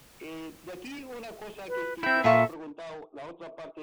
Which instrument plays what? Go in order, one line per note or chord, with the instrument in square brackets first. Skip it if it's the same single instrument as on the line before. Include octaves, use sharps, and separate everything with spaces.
[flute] B4
[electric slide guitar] C4 E4 [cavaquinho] E5 G5 [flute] G6
[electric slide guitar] A#2 [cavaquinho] F4 C#6 [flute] A4 [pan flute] E5